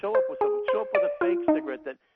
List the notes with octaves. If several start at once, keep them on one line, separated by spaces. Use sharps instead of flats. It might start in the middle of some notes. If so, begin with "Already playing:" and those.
C5
G#4
C5
D5
F4
D#4